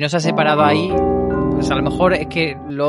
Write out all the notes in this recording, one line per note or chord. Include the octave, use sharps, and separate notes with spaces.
D3 G3 A3
G#2 G3 D4 C6
B1 E2 G4 C#5
D3 C4